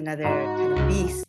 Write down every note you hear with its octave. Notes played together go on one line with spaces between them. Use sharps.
G#2 F#4
C#2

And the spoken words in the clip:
another kind of beast.